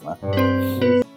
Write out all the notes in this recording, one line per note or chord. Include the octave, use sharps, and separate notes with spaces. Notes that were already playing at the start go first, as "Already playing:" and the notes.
G2
B4
C4 C5
B3 B4